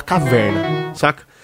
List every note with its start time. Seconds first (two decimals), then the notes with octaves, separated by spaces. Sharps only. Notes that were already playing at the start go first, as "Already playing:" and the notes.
0.12 E3 F#4
0.25 C4
0.38 C#4
0.50 E4
0.63 D#3 F#4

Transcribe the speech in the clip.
caverna, saca?